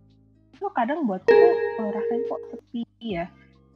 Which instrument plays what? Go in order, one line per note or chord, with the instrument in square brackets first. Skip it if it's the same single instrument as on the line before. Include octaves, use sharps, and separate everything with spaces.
[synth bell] G#4 A#4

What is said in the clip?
Itu kadang buatku tuh uh, rasanya kok sepi ya